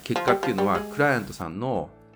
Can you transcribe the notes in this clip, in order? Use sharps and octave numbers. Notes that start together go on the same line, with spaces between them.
F3
G3
F3
G3
G#3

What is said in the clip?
結果っていうのはクライアントさんの